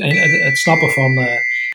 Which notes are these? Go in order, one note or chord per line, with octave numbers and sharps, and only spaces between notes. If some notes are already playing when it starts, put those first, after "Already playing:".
B6 D7
C7